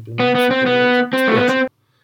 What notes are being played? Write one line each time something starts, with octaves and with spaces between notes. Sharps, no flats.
B3
B3
C4
B3
C4
A3
B3
C4